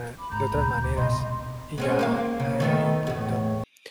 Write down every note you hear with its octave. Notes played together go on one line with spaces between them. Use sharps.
B5 D6
G#2 A#5 B5 G6
D2 A#2
D6
G2 B2 D#5 B5 C6
G#3 C4 C#4
A#3 G4 F5
C#3
D#3 A3 B3
E2 A2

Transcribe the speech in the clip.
de otras maneras y ya hay un punto